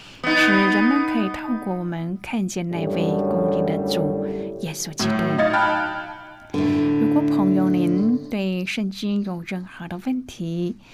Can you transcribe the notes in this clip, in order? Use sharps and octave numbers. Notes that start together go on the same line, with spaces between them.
B3 D#4
F#2 A2 D3 G3
A2 F#3
D#4 D#5 F5 G#6 A6 C#7
G5 A5 B5 F6 F#6
A2 D3